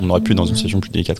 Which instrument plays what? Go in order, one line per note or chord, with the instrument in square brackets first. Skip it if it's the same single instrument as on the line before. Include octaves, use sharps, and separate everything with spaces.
[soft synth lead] A3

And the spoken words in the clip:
on aurait pu dans une situation plus délicate.